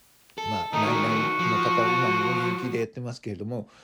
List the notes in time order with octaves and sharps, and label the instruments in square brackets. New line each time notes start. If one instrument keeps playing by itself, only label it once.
[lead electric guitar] A4
[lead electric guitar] D#3 A3 [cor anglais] D#4
[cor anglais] F#4
[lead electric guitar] F3